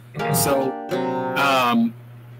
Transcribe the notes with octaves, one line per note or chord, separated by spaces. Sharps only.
G#3 A#3 G4 F5
D4 G4
C3 F#3 C5